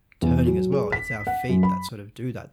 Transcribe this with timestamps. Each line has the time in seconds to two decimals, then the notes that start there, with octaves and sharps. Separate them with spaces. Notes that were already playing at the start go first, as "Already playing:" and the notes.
0.22 E2
0.46 F#3
0.72 G#4
0.92 B6
1.27 F#5
1.49 F#2
1.63 B5